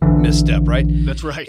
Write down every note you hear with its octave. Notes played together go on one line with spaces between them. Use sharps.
A#1 D3 E3